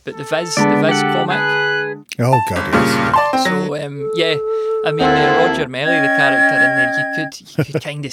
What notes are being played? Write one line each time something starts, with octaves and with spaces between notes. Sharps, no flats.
A4
D3 G#3 B3 D5 A5
G4 A4 F#5
G#4 B4 F#6
A5
G1
G2 A#2 C#3
D5 A5 C6
C4
F#3
A4
D#2 A#3 C4 E4 F#5 A5
C#4 D#5 G5 G#6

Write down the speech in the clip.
But the Viz, the Viz comic, Oh God, yes, yeah. So um, yeah, I mean uh, Roger Mellie, the character in there, you could you could kind of